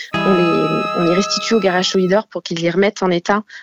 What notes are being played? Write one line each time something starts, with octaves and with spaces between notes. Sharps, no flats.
E3 G3 E4 G#4 D#5 E6